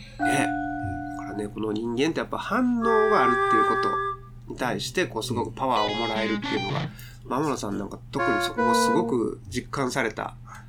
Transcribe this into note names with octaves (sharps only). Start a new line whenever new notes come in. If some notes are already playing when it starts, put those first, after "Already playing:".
D4 F5 F#5 F#6
G4 D6 G#6
B4
G#4
G#3
C#4 A5
G5
C#3 E3
F4 C#5
A#3 B4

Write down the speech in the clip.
ね。うん。だからね、この人間ってやっぱ反応があるっていうことに対して、こうすごくパワーをもらえるっていうのが、マモナさんなんか特にそこをすごく実感された、